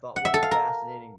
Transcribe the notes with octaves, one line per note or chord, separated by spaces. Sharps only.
F#5
E5
A4
F5
A#4